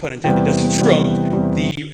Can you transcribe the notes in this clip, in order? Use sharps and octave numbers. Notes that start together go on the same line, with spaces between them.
E2 C3 G3 B3 G5
E2 C3 G3 B3
E2 C3 G3 B3